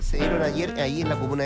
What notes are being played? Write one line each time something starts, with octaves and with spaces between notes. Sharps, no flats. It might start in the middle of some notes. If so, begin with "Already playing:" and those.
F#2 F#3 G3 B3 D4 D#4
A#3
A1 A4